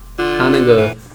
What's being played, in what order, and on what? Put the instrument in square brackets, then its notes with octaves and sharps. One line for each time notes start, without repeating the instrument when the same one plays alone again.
[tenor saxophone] D3 [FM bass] F4
[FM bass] G#2 [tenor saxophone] E3